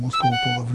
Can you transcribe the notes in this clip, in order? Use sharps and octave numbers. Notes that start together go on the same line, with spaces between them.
E6
G5
F#5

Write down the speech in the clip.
мужского пола в